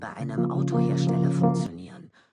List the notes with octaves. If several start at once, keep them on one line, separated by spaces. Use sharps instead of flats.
C#3
F3 A#3 F4
C#3
F3 A#3 F4
C#3
F3 A#3 F4
C#3
F3 A#3 F4